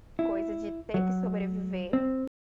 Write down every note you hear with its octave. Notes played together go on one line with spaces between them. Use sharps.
E4
F#3
C4